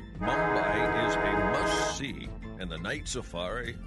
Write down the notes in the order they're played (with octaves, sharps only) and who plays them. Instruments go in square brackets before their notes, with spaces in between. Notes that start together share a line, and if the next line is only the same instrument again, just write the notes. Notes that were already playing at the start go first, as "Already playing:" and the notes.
[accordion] D3 E3 D#4 G#4